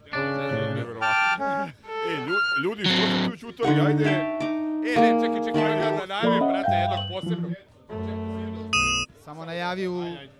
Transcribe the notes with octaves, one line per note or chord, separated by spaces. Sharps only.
C#3 C#4 D4
A2 C3 F#6
G5 A5 D6 F6
C#4
A4
F6
F#3 C4
D3 D#4 F#5 C#6
C#5 E5 G5 A5
D#4 D6
A#3 G#4
D#3 D5 E5 A5
G4 A4
F3 A#3 A4 D5 B5
C#4 D#5 E5 F#5
G2 E5 F5 G5 G6
F#7
E3 F3
F#2 A3
B1 D#6 D#7 E7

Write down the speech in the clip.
Ne znam da je. Neverovatno. e, lju- ljudi, što ste tu čutali? Ajde, E, ne, čekaj, čekaj, Ajde, imam ja da najavim, brate, jednog posebnog. Samo najavi u...